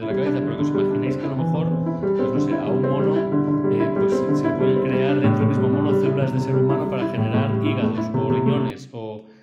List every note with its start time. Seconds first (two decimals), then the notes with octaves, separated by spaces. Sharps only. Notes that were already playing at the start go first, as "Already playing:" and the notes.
Already playing: E4
0.10 G3
0.26 D4
0.42 D3
0.58 D3
0.74 G3
0.91 D4
1.06 C4
1.23 E4
1.39 E3
1.55 E3
1.71 C4
1.86 E4
2.03 G3
2.19 C4
2.35 D3
2.51 E4
2.67 G3
2.83 C4
2.99 G3
3.16 E4
3.32 D3
3.47 D3
3.64 G3
3.80 E4
3.96 G3
4.12 C4
4.28 D3
4.44 E4
4.60 G3
4.76 C4
4.92 G3
5.08 D4
5.24 A2
5.41 A2
5.57 G3
5.73 D4
5.89 G3
6.05 E4
6.21 C3
6.37 C3
6.53 G3
6.69 E4
6.85 G3
7.02 E4
7.17 A2
7.34 A2
7.49 G3
7.66 E4
7.82 A3
7.98 E4
8.14 C3
8.30 C3
8.46 A3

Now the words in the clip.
de la cabeza, pero que os imaginéis que a lo mejor, pues no sé, a un mono, eh, pues se le pueden crear dentro del mismo mono células de ser humano para generar hígados o riñones o